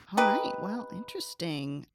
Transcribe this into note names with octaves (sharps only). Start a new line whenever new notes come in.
D#4 G4 B4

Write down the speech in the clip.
All right. Well, interesting.